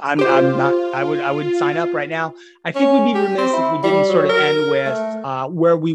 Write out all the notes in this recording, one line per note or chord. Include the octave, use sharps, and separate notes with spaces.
F4 G4 C5
C#4
G4
C4
E4
G3
F#3
A#4
A3